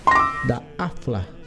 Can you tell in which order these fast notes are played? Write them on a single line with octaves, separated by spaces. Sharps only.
C6 A#6 D6 E6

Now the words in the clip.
da AFLA,